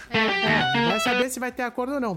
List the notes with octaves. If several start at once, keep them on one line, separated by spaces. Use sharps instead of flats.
A3
G4
D#2
F#5
A#3
E5
B3